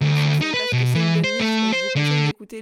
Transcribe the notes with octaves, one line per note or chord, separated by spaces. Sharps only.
D2
D#4
B4
B2
E3
C5
A3
C5
D3